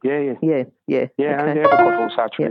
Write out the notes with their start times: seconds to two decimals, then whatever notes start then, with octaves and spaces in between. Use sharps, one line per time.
1.64 C#5
1.71 F5
1.79 F4